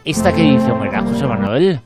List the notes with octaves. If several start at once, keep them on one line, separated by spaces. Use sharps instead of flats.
F1 F2 C3 A3 C4
F1 F2 C3 G3 A#3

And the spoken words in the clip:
¿Esta qué edición era, José Manuel?